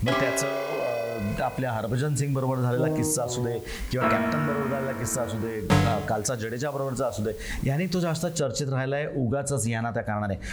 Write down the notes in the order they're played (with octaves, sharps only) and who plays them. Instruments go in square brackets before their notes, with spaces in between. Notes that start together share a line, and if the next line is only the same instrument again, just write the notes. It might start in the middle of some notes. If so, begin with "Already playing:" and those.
[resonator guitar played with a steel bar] C#4 G4 [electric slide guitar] B4 C5 [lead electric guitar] E5
[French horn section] D#3
B2
[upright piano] F1 A2 A3 A#3 E6
[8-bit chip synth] G2 D3 F#3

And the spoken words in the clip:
मग त्याचं आपल्या हरभजन सिंग बरोबर झालेला किस्सा असू दे किंवा कॅप्टन बरोबर झालेला किस्सा असू दे कालचा जडेजा बरोबरचा असू दे याने तो जास्त चर्चेत राहिला आहे उगाच याना त्या कारणाने.